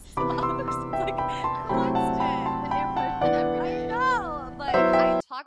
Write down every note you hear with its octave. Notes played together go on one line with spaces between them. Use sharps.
C3 E3 B3 B5 D6
C6 E6
C6 E6
E5 G5
G5 B5
A5 C6
C3 F#3 A3 C4 E4 G5 B5
F#5 A5
G5 B5
A5 C6
G5 B5
F#5 A5
E3 B3 D4 D5 F#5
F#5
F#3 B3 E4 C5 E5
E5 G5